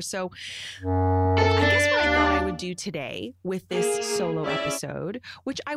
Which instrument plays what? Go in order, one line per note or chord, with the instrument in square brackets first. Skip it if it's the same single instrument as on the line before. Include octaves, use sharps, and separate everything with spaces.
[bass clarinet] F#2
[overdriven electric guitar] A4
D4
[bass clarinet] D#2
[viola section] A#3 G#4
C#4 E4 G#4 D5 E5